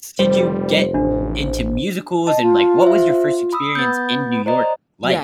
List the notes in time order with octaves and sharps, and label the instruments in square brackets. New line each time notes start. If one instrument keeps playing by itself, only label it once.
[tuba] F1 [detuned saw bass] G3 [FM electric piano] C5
[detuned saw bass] A1 [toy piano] D4
[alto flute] D#5 [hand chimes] A5
[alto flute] F4
[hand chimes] C5 E5
B5 D#6 E6
[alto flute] B3 [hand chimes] G6 A6
[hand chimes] C5 D5 D#5 [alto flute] A#5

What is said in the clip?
did you get into musicals and like what was your first experience in New York like?